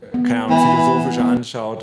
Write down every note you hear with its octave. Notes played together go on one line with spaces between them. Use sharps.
B3
E3 B3
B3